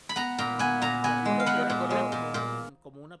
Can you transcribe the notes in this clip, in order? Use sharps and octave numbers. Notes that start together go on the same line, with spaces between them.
B5
B3 A#5
A#2 A#5
B3 G#5
A#2 A#5
B3 G#5
G#3
F5
B3 F#5
A#2
G#3
A#2
A#2